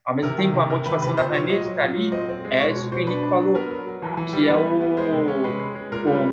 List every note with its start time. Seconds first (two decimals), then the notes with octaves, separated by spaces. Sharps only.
0.23 C3 A#4
0.38 D#3
0.54 C3
0.70 C3 A#4
0.86 D#3 B4
1.02 C3 B4
1.17 A#2 C5
1.33 F#3 C#5
1.49 F#3 D#5
1.65 F#3
1.81 A#2
1.96 F#3
2.12 C4 D#5
2.29 C4
2.45 G#3
2.60 B2 C#5
2.76 B2
2.92 B2 C5
3.07 D4 B4
3.23 D4
3.39 F#3
3.55 B3 A#4
3.70 F#3
3.87 F#3
4.02 E3
4.17 E3
4.33 G3
4.49 B3 B4
4.65 E3
4.81 B3
4.97 G#3 C5
5.12 C3
5.28 C#4
5.44 G#3 B4
5.59 G#3
5.75 G#3
5.92 A#2 A#4
6.07 G3
6.15 B4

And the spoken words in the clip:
Ao mesmo tempo, a motivação da Hané de estar ali é isso que o Henrique falou, que é o, o